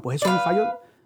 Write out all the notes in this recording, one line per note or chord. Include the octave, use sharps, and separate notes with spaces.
B4 D5 F5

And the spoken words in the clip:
Pues eso es un fallo